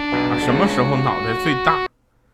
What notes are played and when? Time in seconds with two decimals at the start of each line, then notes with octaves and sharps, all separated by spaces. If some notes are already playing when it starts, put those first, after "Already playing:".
Already playing: D4
0.12 B1 B2
0.42 D3
0.49 C#2 C#3 F#4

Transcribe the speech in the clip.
啊，什么时候脑袋最大？